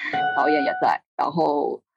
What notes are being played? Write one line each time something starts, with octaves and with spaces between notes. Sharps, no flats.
F#5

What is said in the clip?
导演也在，然后。